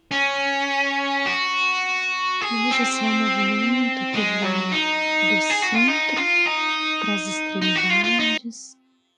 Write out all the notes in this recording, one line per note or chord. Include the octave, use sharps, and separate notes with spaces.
C#4
F#4
G#4
C4
G#3
F#3
D#4
G#4
F#4
F4
D#4
F4
D#4
D#4
F#4
F4
F4
D#4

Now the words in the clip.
Veja se é um movimento que vai do centro para as extremidades